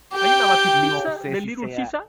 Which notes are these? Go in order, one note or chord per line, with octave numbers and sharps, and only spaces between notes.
G4 G5